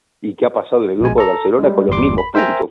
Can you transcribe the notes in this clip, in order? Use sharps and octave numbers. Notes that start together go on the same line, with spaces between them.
A#1 B2 G#3 G#5
A4 A#5
G3 G#3
G1 E2 G3 C6 D6
B5
A#4 C5 E5 G5 G#5 A#5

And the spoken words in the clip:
y que ha pasado en el grupo de Barcelona con los mismos puntos.